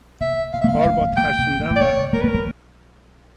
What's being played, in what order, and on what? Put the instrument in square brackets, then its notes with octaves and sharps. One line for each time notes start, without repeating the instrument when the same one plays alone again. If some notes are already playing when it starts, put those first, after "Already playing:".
[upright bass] C3 [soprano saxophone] E5
[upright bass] B2 [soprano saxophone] F5
[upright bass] C3 [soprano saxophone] E5
[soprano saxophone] F5
[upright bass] D3
D#3
F#3
F3
F#3
[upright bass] F3 [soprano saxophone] G5
[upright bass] C3
B2
A#2
A2
A2
[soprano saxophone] D5
[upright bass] B2 [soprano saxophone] C#5
[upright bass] C#3
[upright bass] D#3 [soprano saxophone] A#4
[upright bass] B2 [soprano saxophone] B4
[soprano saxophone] A#4
[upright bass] A#2